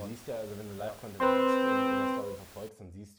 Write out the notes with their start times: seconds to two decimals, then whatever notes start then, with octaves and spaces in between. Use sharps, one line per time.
1.20 C4 B4 C5 C6